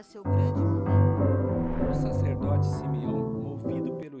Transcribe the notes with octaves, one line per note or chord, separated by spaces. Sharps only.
G1
G2 E3
G1
G2 G3 C4
E2
D3 C4
G1
G2 D3
D2
C3 E3 A3
A2
E3 C4 G4